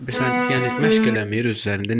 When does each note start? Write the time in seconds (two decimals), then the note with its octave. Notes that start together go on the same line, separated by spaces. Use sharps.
0.14 B3
0.80 A3